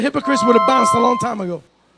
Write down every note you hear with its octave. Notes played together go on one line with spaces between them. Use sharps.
E5 C6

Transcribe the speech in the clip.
hypocrites would have bounced a long time ago.